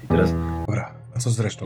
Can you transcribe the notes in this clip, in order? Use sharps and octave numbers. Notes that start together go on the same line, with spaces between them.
E2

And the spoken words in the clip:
I teraz Dobra, a co z resztą?